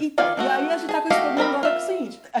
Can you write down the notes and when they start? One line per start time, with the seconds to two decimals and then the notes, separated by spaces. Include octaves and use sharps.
0.18 D#3 F4 D5 F5 G#5
0.37 G#3 A3 F#4
0.89 G#4 A5
1.10 A3 F#4 G4 D#5 F5
1.37 G3 C4 A#4 B5
1.63 F4 E5